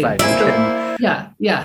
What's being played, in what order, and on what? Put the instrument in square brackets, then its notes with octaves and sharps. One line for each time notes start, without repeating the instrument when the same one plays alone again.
[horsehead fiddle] A#3 C5 [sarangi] E4 [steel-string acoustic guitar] D5 [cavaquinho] E5 G#5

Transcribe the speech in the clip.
fighting. So- and Yeah, yeah.